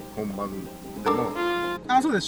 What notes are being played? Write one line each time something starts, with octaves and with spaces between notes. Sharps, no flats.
D4 A4 A#4
F4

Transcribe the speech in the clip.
本番でも、あ、そうです。